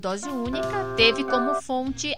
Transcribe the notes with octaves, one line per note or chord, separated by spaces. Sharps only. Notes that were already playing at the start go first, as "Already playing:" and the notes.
F4
C3
C4
G4 D5 E5 F#5